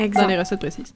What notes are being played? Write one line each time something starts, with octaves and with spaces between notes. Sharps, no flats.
F#5